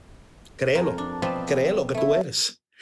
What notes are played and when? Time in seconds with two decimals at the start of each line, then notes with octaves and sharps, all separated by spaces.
0.75 F2 A#4
0.98 D4
1.22 B2 F3 C4 B4 D5 A5
1.94 A3 E4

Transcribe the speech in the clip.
Créelo, créelo que tú eres.